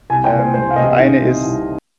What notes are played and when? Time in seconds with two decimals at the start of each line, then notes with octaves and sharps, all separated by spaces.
0.10 C2 G#5
0.24 G5
0.32 C2
0.39 C5
0.54 C2 C5
0.70 F5
0.76 C3 D#5
0.99 D#3
1.21 C3
1.43 C2